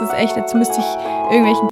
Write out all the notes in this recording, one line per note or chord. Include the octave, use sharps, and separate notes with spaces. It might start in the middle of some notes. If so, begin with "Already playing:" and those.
Already playing: F#3 E5
F#5
A3
F#5
A2 G#5
G5
A2 G#5
C6
A2 B5